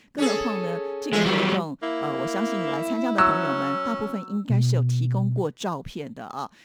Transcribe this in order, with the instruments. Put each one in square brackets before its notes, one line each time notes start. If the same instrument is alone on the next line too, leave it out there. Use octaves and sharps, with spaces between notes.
[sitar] C#4 G#4 A4
[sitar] E2 F4 E5 [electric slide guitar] G#3
[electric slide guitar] F#3 G3
[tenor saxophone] A#3 [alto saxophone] E4
[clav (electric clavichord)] F#3 [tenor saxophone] C#4 [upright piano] E6
[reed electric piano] B2